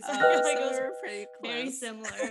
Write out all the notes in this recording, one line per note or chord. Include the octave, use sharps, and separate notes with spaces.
B4 D#5 G5 F6 F#6 A#6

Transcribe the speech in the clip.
So oh, I feel like so it was we were pretty close. very similar.